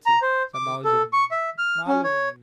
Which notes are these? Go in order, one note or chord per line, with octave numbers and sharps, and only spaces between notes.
A#5
C5
D6
A4
C#6
E5
F6
C#4
C#5